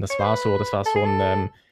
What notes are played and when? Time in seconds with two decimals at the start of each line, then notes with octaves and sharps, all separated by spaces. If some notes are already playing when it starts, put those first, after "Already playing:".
0.10 C#5
0.19 C5
0.24 B4
0.86 A4
0.96 G#4
1.06 A4